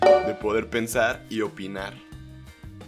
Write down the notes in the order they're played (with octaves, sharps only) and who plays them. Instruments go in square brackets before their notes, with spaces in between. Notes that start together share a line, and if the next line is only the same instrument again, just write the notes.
[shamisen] F#4 D5